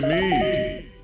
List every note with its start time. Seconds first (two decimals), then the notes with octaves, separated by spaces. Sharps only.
0.03 D#5
0.13 E5
0.22 A5
0.32 F#5
0.41 D#5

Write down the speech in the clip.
me.